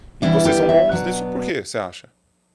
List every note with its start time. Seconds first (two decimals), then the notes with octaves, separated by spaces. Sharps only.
0.22 E3 G3 B3 D4 E4
0.45 G4
0.69 E5
0.92 B2 F#3 B3 D4 F#5